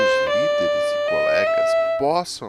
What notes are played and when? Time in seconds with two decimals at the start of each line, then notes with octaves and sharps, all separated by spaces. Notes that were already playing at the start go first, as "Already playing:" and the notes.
Already playing: C5
0.30 D5
1.08 D#5
1.47 E5